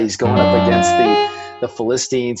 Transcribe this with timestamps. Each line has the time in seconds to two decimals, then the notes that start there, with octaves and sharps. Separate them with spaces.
0.25 G#2
0.36 F#2 D4
0.71 F4
1.06 G#4